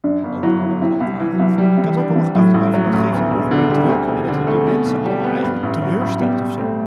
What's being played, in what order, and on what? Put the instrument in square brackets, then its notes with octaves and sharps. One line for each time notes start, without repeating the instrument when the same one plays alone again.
[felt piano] F#2 [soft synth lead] D4
[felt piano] G1
[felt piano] F#3 [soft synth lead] E4
[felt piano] G1
[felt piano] C3 [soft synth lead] E4
[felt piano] C2
[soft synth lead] G3
[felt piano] E3
[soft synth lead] F#3
[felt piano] C2
[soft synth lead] F#3 [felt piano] G3
[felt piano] C3
[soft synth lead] E3
[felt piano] D4
[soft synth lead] E3
[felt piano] C3
[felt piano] A2 [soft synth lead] F#3
[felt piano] A1
[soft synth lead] G3
[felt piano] F#3
[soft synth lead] A3
[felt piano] A1
[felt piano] D2 [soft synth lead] B3
[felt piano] E1
D3
G3
[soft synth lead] B3
[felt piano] D2 [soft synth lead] C4
[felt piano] E1
D3
A3
B2
B1
G3
B3
G2
A1
F#3
A1
[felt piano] G3 [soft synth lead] B3
[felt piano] B2
[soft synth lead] A3 [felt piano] C4